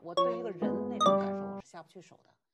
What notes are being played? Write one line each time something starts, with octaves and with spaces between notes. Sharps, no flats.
F3 C#5
G#3 B3
D#5
G3 D5